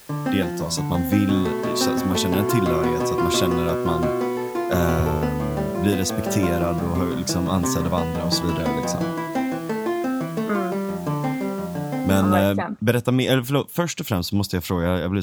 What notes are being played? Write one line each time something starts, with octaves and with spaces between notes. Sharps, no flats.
D3
C4
F3
E2
D3
C4
C4
B2
A3
B2
C4
B2
A3
B2
F4
B2
B3
B2
F4
B2
B3
B2
F4
B2
B3
A4
F4
B2
B3
A4
B3
A2
G3
F4
B3
A2
G3
F4
E3
C2
C3
C2
E3
C2
C3
C2
B3
F2
E3
E4
B3
F2
E3
E4
C4
E3
A3
F4
C4
E3
A3
F4
G3
F2
D3
C4
G3
F2
D3
C4
A3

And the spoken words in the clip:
delta, så att man vill, att man känner en tillhörighet, så att man känner att man eh, blir respekterad och liksom ansedd av andra och så vidare. Liksom. Mm. Men Ja, eh, berätta mer, eller förlåt, först och främst måste jag fråga, jag blir